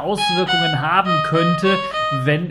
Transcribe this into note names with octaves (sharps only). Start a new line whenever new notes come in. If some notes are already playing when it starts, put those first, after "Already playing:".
G#5
F#5
D#5
D#5
C#5
D#5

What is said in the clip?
Auswirkungen haben könnte, wenn